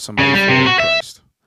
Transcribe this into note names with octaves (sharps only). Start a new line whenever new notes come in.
C#3
G3
C3
F#4
E5